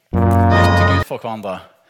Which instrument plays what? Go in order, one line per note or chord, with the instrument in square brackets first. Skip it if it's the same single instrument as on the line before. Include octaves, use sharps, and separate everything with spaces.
[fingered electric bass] F#2 [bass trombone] A#2
[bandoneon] F2 C#3 G#3 [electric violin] D#5